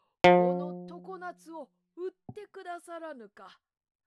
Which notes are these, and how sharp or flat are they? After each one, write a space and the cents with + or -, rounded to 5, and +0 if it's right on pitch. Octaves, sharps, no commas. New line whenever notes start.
F3 +35